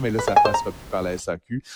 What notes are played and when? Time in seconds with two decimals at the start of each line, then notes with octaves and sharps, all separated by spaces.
0.19 B4
0.28 F5
0.36 G#5
0.45 C5
0.54 A#5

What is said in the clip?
mais là, ça passera plus par la SAQ.